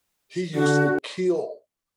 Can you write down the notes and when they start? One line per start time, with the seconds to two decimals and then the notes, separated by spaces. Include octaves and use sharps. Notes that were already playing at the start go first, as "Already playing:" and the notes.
0.54 D3 F#4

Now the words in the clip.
He used to kill